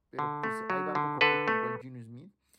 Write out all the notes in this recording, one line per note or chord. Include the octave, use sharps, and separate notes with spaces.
D3
A3
F#3
D3
D3 A4 B4
A3